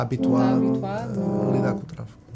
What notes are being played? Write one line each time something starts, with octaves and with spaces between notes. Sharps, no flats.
A3 C4
G#2 F3 G3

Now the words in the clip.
habituado, não está habituado. A, a, lidar com o tráfego.